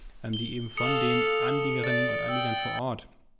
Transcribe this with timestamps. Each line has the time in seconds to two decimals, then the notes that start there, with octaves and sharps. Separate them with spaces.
0.33 G7
0.77 A4 F5 D#6 C#7
1.84 D5 A6
2.28 G5 E6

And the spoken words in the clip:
ähm, die eben von den Anliegerinnen und Anliegern vor Ort